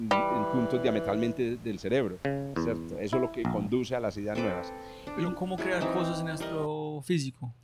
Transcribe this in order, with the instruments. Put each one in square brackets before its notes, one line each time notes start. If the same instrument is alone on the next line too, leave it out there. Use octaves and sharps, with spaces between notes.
[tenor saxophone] E3 [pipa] G3
[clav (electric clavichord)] C#3
E2
E4
A#1
[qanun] C4 A4 B4 D6
D4
F#3 G#3 E4
E3 C4 D#4 G5
G3 A#4 D#5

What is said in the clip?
puntos diametralmente del cerebro, ¿cierto? Eso es lo que conduce a las ideas nuevas. Pero Y- ¿cómo crear cosas en nuestro físico?